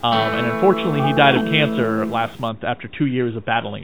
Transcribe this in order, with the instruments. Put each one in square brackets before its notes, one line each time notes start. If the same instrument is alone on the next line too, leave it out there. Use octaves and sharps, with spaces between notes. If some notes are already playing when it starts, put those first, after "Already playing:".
[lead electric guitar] E3 A3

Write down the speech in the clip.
Um, and unfortunately, he Oh, died of cancer last month after two years of battling